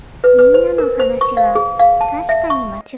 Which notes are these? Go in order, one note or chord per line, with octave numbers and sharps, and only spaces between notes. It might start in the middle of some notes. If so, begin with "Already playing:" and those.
B4
B4
C5
A#4
C5
C#6
F5
G#4
F5
A5
E5
C#6